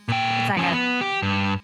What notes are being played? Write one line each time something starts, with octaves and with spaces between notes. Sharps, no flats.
A#2 G5
F3 C#4
B3
G4
G2